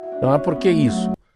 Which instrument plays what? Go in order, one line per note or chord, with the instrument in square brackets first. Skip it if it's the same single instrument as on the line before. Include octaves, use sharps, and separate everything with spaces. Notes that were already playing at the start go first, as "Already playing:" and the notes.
Already playing: [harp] E4 F#4
D4
C#4
B3
A3
F#3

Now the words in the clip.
Então, por que isso?